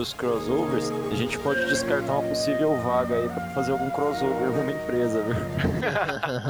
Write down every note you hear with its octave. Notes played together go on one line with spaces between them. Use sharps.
C3 D#3 A#3 D#4 G#4
A#2 F#3 C#4 F4 C5
C#5
F5
D#5
F#2 F3 A#3
F#5
F5
F3 G#3 D#4 F#4 A#4
D#5
F2 C#3 F#3 A#3 F4